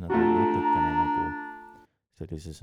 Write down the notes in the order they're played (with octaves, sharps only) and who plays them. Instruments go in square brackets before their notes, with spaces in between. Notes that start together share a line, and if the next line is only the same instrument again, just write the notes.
[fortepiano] A3 F4 F#4 [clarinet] D4 [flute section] A#5